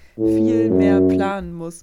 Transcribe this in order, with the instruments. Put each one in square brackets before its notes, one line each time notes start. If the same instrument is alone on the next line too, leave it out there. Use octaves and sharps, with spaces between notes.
[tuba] A2
F#2